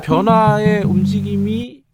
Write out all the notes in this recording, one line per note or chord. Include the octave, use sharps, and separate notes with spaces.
C4
F3
D3
F3
G2 D3 G3